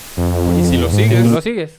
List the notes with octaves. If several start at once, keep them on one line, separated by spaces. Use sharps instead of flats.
F2
E2
G#2
A2
A#2